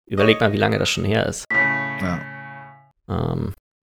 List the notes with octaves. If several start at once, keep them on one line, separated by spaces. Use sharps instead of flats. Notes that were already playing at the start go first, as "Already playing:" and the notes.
C#5 D#5
A2 C#3 B6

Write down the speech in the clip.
Überleg mal, wie lange das schon her ist. Ja. Ähm,